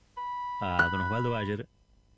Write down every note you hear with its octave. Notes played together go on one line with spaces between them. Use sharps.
B5
F#6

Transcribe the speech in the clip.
a don Osvaldo Bayer